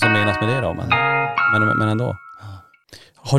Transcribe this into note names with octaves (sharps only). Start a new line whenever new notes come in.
D#4 F#4
C#3 A#4 F5 G#5 D#6
C#6 E6 F6